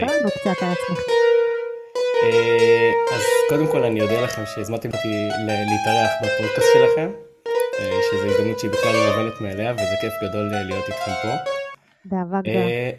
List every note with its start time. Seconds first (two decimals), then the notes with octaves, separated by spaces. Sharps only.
0.08 D5
0.27 C#5
0.46 C5
0.58 B4
0.70 C5
0.84 C#5
0.95 B4
1.08 A#4
1.95 B4
2.14 A#4
2.32 A#4
2.59 A#4
3.07 C5
3.15 B4
3.22 A#4
3.28 B4
4.00 C#5
4.09 E5
4.18 D#5
4.93 E5
5.12 E5
5.30 F#5
5.49 G5
5.68 G#5
5.87 G5
6.05 E5
6.23 C5
6.43 B4
6.61 A#4
7.46 A#4
7.55 B4
7.73 C5
7.91 A#4
8.10 A#4
8.28 B4
8.73 C5
8.83 C#5
8.94 D5
9.04 D#5
9.78 E5
10.53 F#5
10.71 C5
10.91 E5
11.01 F5
11.09 F#5
11.27 F#5
11.46 C#5